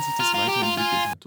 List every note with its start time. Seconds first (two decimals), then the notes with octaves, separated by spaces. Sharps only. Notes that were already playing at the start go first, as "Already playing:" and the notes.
Already playing: A#5
0.20 F4
0.34 F4
0.49 G4
0.63 F4
0.77 F4 G#5